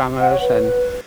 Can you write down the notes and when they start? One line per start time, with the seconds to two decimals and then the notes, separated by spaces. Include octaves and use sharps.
0.20 F#5
0.30 C#5
0.41 B4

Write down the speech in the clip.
en,